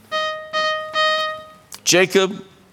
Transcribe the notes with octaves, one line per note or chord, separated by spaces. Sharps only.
D#5
D#5
D#5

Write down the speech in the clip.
Jacob